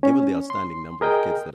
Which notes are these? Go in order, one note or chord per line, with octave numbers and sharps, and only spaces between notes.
C#4
C6
G#4 A#4 D#5 G5